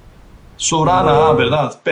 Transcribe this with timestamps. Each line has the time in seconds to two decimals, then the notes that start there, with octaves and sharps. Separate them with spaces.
0.85 G#1 C3
1.01 A#4
1.12 G2 A#2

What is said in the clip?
Su rana, ¿verdad?